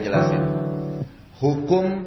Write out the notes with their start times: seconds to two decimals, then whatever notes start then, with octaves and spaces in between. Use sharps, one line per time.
0.14 D3 E3 F#3 F#4 E5 G5